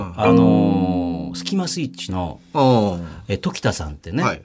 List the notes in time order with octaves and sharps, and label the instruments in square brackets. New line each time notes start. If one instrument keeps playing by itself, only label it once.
[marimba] F3 C4 A#4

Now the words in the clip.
うん。あのースキマスイッチの、あえ時田さんってね、はいはい。